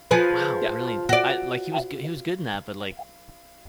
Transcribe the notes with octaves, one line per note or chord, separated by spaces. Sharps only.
F3 G#4 B4
F#4 D5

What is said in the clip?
Wow, Yeah. really? I like he was good, he was good in that, but like